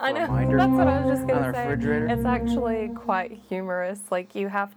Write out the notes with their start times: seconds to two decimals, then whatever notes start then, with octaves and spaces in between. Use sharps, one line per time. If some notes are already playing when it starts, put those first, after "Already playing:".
0.28 C2 C3 C4
0.75 F2 C#3
1.20 C#2 C3
1.66 C2 A#2 A#3
2.12 C2